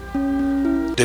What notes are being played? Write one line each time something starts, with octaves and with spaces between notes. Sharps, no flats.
C#4
C#4
E4